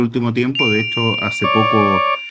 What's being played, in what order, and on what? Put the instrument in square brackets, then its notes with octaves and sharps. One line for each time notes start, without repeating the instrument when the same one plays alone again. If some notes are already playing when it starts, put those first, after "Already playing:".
[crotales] D7 F7
[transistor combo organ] C#5 D5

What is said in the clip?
último tiempo, de hecho, hace poco,